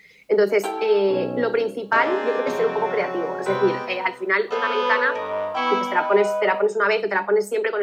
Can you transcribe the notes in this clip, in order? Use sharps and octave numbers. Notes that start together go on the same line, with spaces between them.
E4 G4 A4 G5
B1 C#4
G#3 A#3 C4 D4 G4 D5 G#5
F2 C#3 F#3 F#4
C3 G#3 B3 C4 B4 G5
B3 A4 C5 C#5
B4
G2 A#4 D#5
B3 E4 G5 C#6
B4 D#5